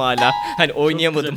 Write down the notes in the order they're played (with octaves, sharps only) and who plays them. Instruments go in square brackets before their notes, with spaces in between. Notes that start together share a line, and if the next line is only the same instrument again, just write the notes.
[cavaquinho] G#5 A#5 B5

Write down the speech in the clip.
hala. Hani oynayamadım